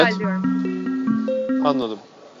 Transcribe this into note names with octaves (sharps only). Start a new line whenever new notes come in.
F#3
F#3
C4
F#4
C4
A3
C5
C4